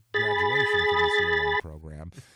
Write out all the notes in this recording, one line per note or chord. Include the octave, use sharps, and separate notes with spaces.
G#4 B5 A6